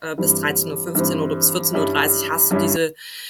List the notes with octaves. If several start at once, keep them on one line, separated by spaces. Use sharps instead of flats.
G2 E3 G3 C4
G2 E3 G3 C4
G2 G3 C#4 E4
G2 G3 C#4 E4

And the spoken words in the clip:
äh, bis 13.15 Uhr oder bis 14.30 Uhr hast du diese